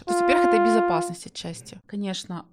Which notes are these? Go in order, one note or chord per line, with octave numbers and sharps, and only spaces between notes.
F4